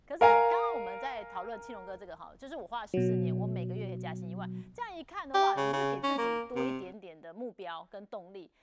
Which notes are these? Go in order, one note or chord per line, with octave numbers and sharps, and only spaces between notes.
A#4 F5 G#5 A#5
B2 F#3
G4
C#3
C#3
C#4
A#3
C3